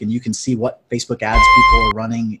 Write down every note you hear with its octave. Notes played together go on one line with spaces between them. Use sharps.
F1 C6